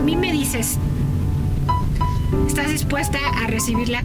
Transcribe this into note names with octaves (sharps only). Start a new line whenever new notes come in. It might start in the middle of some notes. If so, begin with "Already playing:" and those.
Already playing: D3 G#3 B3 D4
G#5
B5
B5
C3 G3 D4
G#5
B5
C6
B5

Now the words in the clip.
mí me dices, ¿estás dispuesta a recibir la